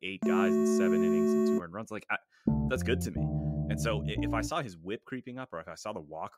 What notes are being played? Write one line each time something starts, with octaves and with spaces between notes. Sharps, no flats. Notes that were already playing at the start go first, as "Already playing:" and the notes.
A3 F#4
C2 D3 A3
F2
D2 D#3
A#1 D4